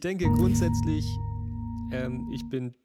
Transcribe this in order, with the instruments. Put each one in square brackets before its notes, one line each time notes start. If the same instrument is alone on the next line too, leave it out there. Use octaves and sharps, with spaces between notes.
[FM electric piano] G1 D#2 G#2 D3 A#3 A#5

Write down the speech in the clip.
denke grundsätzlich, ähm, ich, bin,